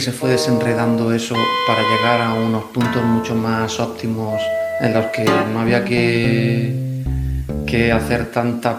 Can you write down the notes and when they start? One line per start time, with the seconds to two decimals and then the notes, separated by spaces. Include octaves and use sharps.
0.22 D#3
1.34 B4 C6
2.81 F2 A3
4.26 E5
5.27 F3 G3 C#4 F#4 G4 D5
5.68 G3
5.97 F3
6.24 C3
7.06 C2
7.49 D2
7.92 D2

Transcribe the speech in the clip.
se fue desenredando eso para llegar a unos puntos mucho más óptimos en los que no había que, que hacer tanta